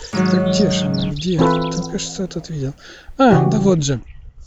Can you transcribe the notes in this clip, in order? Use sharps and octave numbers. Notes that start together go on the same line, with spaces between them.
G#2 D#3 F#3
E3 C4 F4 A4 B4
C#3 E3 F#4 G4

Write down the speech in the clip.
«Так где же она? Где? Только что тут видел. А, да вот же!»